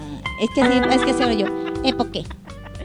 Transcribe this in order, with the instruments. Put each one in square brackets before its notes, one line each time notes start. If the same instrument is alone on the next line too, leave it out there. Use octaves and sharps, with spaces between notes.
[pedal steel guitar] C6
[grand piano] B3
[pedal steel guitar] E4 G4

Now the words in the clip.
Es que sí, es que soy yo. ¿Eh, por qué?